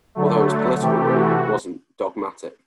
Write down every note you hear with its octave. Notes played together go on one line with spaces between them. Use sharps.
D3 F#3 A3
C3 E3 A3 G4
F#4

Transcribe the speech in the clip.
although it was political work, it wasn't dogmatic.